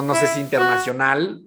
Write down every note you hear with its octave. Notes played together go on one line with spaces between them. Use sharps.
E4
F#4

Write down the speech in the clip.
no sé si internacional,